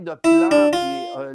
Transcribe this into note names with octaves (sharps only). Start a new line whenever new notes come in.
E4
D4
F4